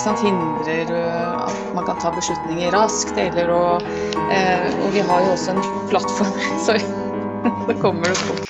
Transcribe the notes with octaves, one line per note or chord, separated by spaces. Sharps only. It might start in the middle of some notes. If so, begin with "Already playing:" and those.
Already playing: B2 G#5 B5
A#3 A#5 C#6
B2 A#5 C#6
B2 A#5 C#6
A#3
A#3
A#3
B2
A#3 D#6
B2 A#5 C#6
G3
A#3
D#2 A#5 C#6
D#2 G#5 B5
D#2 G#5 B5
D#3 G#5 B5
D#3
B3
D#6
G#3 A#5 C#6
G#3
D#2
D#3
D#2
D#3
G#3
E2
G#3
D#3 A#5 C#6
B3
E2
G#3
D#3
D#3
B3 G#5 B5
B3
D#3
G3 A#5 C#6
G#2
B3
B3 A#5 C#6
G3
B3
C#6
G3 G#5 B5
G#2
G3
B3
G#2
G#2
G2 A#5 C#6
G3
G3
G2
E3
G3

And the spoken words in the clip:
sant, hindrer eh, at man kan ta beslutninger raskt. Eller å, eh, og vi har jo også en plattform Sorry, Så kommer det folk